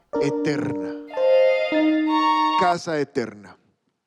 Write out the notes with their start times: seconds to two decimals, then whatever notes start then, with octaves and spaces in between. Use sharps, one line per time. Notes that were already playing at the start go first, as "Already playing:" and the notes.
0.13 D4 A#4 D5
1.14 C5 D#5 F5 A5
1.72 D#4 A6
2.09 A#5 C#6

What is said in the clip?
eterna. Casa eterna.